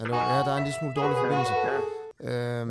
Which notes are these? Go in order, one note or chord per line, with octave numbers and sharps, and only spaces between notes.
D#4 F#4 G#5
F#5
E5
G#4
F#4 B4
G#4
F#4
B4
A4
G#4
A4